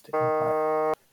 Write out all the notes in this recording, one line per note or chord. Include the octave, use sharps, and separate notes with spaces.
D#3